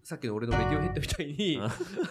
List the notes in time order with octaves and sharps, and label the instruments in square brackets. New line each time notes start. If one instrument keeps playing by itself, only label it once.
[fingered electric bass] G#1 F#2 C#3 [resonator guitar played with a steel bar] F#3 F#4 D5